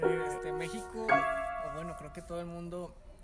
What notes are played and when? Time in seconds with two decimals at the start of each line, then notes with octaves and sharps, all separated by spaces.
0.02 F#4 A#4
1.09 E5 F5 C#6 D6 G#6 C#7